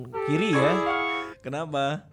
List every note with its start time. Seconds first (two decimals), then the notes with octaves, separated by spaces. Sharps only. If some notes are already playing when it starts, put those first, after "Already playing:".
0.15 G4 A4
0.53 E4 G#4 D5 C#6 G#6
0.86 F5 F#5 C#6 F6